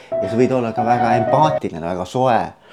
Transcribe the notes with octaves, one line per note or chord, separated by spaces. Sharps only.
E5
F#5
F#5
F#5
E5
D#5
C#5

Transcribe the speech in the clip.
ja sa võid olla ka väga empaatiline, väga soe.